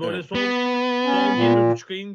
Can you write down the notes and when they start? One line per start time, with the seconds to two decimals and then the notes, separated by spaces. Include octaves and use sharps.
0.35 B3
1.05 C#4
1.35 A#2